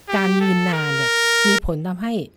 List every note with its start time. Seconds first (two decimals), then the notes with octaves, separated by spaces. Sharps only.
0.09 G4
0.41 A4
0.73 A#4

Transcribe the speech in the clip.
การยืนนานเนี่ยมีผลทำให้